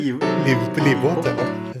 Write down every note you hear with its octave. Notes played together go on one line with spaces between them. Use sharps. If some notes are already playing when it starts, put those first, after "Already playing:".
C3 D#3 F#3 A4
E4
B2 F#3 D#4
C4
D4
A2 F#3 D4